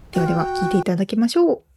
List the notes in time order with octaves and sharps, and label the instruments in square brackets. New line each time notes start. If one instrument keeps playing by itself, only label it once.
[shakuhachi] F#4 [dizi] G5
[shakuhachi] F4
F#4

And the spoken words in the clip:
ではでは、聞いていただきましょう。